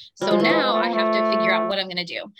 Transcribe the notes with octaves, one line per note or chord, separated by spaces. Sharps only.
F#3 G3
F3 G#3
E3 A3
F3 G#3
G#3
A3
A#3
A3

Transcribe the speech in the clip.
So now I have to figure out what I'm going to do.